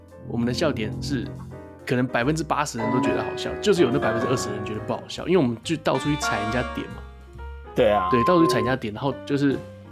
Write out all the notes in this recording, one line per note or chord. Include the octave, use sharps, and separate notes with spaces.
F1
F#1 C#3 D#5 A5 B5 B6
F#4 D#5 G#6 D#7
G2 F4 D5 F5 G7
A#4 C5 E5 D6 G#6
B1 F#4 C#6
D4
A#3 F5 C#6 F6
C6
B2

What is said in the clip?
我们的笑点是可能百分之八十人都觉得好笑，就是有那百分之二十人觉得不好笑，因为我们就到处去踩人家点嘛。对啊，对，到处去踩人家点，然后就是